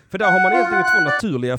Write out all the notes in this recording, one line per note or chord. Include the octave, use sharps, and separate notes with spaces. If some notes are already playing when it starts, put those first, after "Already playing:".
F#5
F4
F#5
F#6
D5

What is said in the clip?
För där har man egentligen två naturliga